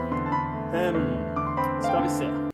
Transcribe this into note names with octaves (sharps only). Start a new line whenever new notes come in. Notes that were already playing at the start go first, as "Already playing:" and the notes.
Already playing: E2 C4 B5
D3 C6
A5
D3 B5
A3
A3
E2
E2
D3 D6
C6
C4 B5
A3
F5
G5
D3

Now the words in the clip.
Um, skal vi se.